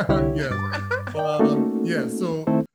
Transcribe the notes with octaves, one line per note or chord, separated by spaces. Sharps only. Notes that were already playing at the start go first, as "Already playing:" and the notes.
C2 D3 E4 G4 C#5
G2 D6 A6
A#4 D5 G5
A3 A#3 C#4 D#4 F#4 A4
D#3 A3 C4 E4 A4 C5